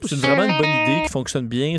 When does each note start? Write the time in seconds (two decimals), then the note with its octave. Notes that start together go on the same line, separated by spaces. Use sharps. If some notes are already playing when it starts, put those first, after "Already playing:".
0.24 C#4
0.37 C4
0.49 D#4
0.63 D#4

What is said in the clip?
C'est vraiment une bonne idée qui fonctionne bien.